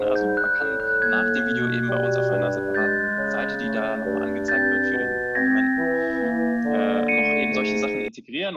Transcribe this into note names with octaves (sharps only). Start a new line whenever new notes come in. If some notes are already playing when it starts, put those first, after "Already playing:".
Already playing: G#2
G3 G6
F#6
A2
F#6
A#3 F#6 G#6
B2
G3
G2
G#3 G6 A6
C#3
A3
G2
C4 G6 A6
B2
C4 G#6 A#6
E3
A#3
D3
A3 C#7 D#7
G#2